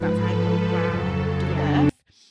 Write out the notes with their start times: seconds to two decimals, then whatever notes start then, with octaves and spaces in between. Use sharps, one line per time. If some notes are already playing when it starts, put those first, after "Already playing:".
Already playing: G#2 F3 B4
0.18 A4
0.49 B4
0.80 F2 C#3 F#3 A4
1.40 D4